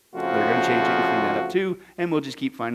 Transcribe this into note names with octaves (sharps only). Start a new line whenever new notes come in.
F2 C#3 F3 A3 F4 F#4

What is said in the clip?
They're going to change it and clean that up too, and we'll just keep finding